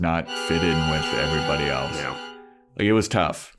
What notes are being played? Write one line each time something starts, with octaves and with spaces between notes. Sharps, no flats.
B3 G4 G#4 F6 F#6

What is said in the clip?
not fit in with everybody else. Yeah, Like it was tough.